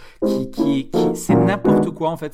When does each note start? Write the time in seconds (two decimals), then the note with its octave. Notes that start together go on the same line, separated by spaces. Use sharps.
0.22 G#3 C4 E4 G4 C5
0.57 A#3 C#4 E4
0.94 F3 A#3 D#4 F#4 A4
1.29 A#2 F#3 A#3 C#4
1.64 D#3 G#3 B3 D4 F#4